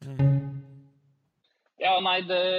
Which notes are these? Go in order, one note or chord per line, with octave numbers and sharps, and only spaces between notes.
C#3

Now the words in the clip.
Mm. Ja, nei, det,